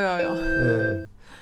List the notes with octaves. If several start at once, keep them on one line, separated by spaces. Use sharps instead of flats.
E3 C5 G6